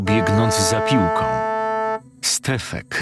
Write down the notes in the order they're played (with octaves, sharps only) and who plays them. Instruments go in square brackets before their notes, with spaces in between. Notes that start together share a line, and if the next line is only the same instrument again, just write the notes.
[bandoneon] A3 A4